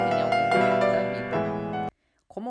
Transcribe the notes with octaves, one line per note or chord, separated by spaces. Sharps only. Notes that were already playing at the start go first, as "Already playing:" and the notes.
Already playing: A#2 G3 B3 F5 F#5
E5
F5
B2 G3 B3 F5
E5
E5
D5
D5
A2 E3 G#3 B3 E5
F#5